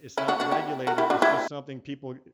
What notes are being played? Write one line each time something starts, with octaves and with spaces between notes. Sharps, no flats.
C#4 E4
D4 F#4
D4 F#4
E4 G4
F#4 A#4
E4 G4
D4 F#4
E4 G4